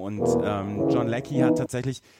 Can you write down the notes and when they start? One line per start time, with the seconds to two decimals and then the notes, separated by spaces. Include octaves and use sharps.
0.18 E2 B2 A#3
0.75 D#2 C#3 E3
1.33 E3 B3 D#4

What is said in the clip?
und ähm, John Leckie hat tatsächlich